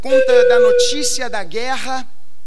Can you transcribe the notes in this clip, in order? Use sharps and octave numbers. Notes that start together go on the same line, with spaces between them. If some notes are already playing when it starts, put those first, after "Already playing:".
C5
B4